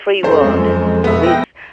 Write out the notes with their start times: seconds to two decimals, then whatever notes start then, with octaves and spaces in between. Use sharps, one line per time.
0.23 F#2 A4 C5
0.41 F2 G#3
1.04 B2 B3 E5
1.23 G5 A#6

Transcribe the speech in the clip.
free world. These